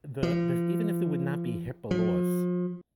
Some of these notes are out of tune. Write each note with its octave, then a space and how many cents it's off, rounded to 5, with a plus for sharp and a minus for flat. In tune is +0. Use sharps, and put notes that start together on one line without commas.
F3 -35
F3 +35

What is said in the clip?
The, even if there would not be HIPAA laws,